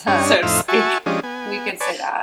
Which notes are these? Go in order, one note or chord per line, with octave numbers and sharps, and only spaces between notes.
G2 C#4 D4 C#5 D#5
F2 A2 D#4 C5 E5 F5
F#4 E5 G#5 A5 C#6
F3 G#3 C#4 D4 G4 D#5
B3 G#5
B4 C#5 D5 G#5 A5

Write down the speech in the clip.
so to speak. we could say that.